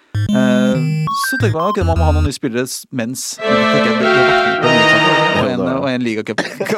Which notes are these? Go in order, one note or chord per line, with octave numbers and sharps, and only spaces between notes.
G#2
G#3
D#3
C#6
G6
A2
C6
F2
E2
A3 A4 C5 D5 E5
F#4 E5 F5 G5
D#3 E3 A#4 D#5 A#5